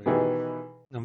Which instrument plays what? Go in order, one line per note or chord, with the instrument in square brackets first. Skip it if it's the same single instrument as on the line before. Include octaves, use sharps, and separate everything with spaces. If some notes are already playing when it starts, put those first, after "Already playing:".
[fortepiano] B2 D#3 E3 G4 G#4 B4